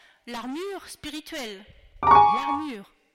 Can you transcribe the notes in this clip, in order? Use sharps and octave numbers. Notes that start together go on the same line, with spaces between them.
G#5 A#5 C#6 D6